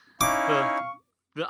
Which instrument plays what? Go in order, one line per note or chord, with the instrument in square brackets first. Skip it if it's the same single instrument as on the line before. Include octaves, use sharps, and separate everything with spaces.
[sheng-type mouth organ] C#4 D#4 E4 [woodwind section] F5 C#6 [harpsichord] D6